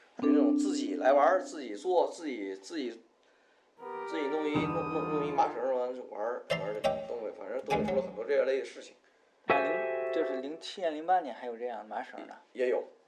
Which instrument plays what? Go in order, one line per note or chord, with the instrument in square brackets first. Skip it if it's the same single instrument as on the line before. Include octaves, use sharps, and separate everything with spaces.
[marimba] C4 D4 A4
[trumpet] B3 [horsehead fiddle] G4 A#4
[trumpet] D5
[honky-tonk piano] G1 E2 E7 [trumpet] D#6
[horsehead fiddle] D#4 F4
[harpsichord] C5 D5 E5 A#5 C6
C#5 D#5 E5 G5 D6
D2 G2 G#3 A3 G#5 D6
F#3
[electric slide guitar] F#4 G4 A4 C5 E5 G#5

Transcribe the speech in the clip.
属于那种自己来玩儿、自己做、自己自己自己弄一弄弄弄一麻绳儿完了就玩儿玩儿这东西。东北反正东北出了很多这样类的事情，啊零就是零七年零八年还有这样麻绳的，也有